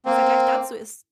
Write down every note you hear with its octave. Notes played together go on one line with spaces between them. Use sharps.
A#3 C4